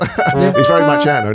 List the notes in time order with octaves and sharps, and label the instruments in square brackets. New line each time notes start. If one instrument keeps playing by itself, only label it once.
[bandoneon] F#5
C#3
D5
D4
F#5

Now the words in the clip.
Yeah, yeah. he's very much out now.